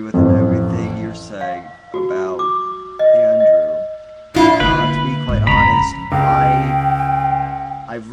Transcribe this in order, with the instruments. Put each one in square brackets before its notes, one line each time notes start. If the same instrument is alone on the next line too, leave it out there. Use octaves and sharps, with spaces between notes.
[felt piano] A1 F2
[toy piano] F5
F#4
D6
D#5
D#5
[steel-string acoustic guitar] D4 F4 [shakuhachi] E4
[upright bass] D3 A#3 [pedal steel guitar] B4
[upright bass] G#2
[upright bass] F2 C#3 [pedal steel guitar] A#5 B5
[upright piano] C#2 [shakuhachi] G5